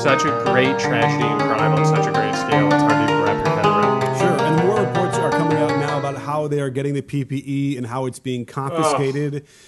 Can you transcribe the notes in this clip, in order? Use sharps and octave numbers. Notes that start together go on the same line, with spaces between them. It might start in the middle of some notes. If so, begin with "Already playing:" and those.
Already playing: G3 A#3
D#4
A#2
G3
A#3
D3
D3
G#3
C#4
D#3
D#3
G3
C4
F4
D3
D4
F4
A#4
A3
E3
G#3
C3
C3
G3
A#3
B2
B2
G3
A#3
D4
A#2
C#4
E4